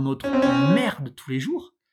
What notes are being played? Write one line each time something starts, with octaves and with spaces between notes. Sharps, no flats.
C#4
C4
C#4